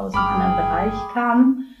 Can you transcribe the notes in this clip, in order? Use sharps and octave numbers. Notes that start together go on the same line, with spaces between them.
G1 G2 G#3 G#4 G5 B5 D6 F6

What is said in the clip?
aus einem anderen Bereich kam